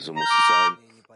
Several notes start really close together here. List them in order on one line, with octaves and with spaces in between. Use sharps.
A#5 G6 F6 D6